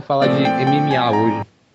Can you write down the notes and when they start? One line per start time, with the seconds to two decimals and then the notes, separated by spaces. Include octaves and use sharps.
0.21 A#2 F3 A3 C4 D5
0.45 G5
0.67 G5
0.91 G#5
1.13 A#5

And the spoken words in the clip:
falar de MMA hoje.